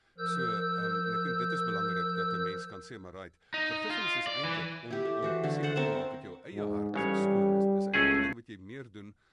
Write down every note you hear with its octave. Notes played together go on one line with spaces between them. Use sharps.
F3 A#4 E6 G6
D#4
F4
D5
E3
E4 G4
A3
E3 F#4 C5
D3 A3
A4 C5 F#5
C4 A#4 E5 A5
G#2
A1 C#3 G3 C#5
C#2 A3 C#4 G#4